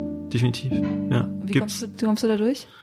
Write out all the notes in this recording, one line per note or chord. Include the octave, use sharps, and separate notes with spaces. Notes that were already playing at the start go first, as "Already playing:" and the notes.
Already playing: F2 E3 A3 D4
G2 D3 A3 D4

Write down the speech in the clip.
definitiv. Ja, Wie gibt's. kommst du, kommst du da durch?